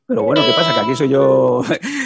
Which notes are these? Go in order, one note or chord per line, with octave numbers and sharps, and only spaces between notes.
C#5
B4
E4 A4
F#4
A4